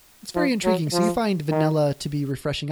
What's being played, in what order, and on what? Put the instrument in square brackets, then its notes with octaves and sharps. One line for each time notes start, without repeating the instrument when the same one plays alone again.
[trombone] F3
F#3
F3
D#3